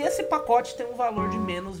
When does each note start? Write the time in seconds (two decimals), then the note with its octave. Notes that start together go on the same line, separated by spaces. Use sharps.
0.02 A#4 C5 D5
1.17 F#2 F#3 C#6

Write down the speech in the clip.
esse pacote tem um valor de menos